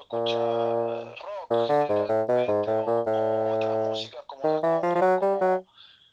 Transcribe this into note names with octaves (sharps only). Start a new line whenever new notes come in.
A#2
A#2
D3
G#2
A2
B2
G#2
A2
A#2
A2
D#3
E3
F3
F3
F#3
G3
F#3